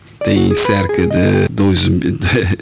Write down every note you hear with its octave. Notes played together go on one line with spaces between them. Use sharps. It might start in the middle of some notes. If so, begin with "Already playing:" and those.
D5
F#4
G#4
B4
G#4
D#5
G4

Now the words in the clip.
Tem cerca de 12, mil-